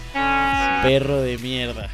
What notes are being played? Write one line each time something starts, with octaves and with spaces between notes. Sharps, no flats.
D3 C#4
F#3 B3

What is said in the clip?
Sí. perro de mierda.